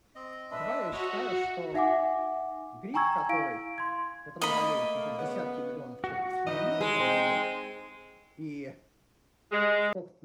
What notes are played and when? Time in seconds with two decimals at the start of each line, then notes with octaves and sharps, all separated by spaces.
0.15 C4 D#5
0.51 G#3 D4 B4 E5
0.93 F#4 C#5 D#5
1.26 E5 F#5
1.74 D#4 E5 F#5 G#5 D6
2.94 G5 G#5 A#5 C#6 E6 G#6
3.29 E4 F5 D7
3.78 C6 G#6
4.42 A3 A#3 D#5 B5
5.18 C#3 B3
6.04 F#4
6.47 E3 D#4 B4 D#5
6.81 G#3
7.00 C4 D#4
9.51 G#3